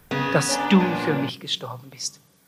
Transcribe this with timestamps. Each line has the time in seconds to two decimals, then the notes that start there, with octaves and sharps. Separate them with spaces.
0.11 C#3 B3
0.49 D4 C#5 G#5 A#5
0.80 A#2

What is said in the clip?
dass du für mich gestorben bist.